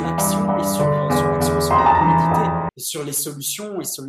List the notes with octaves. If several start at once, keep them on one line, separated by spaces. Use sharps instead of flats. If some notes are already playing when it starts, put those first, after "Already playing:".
Already playing: E2 E3
G2
G2
D3
E2
E2
F2 C6
A#5
A5
A#5
E3
F2